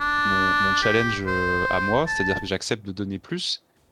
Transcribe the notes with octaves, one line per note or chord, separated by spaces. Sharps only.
D4
G4
C5
A5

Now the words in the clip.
mon, mon challenge à moi. C'est-à-dire que j'accepte de donner plus,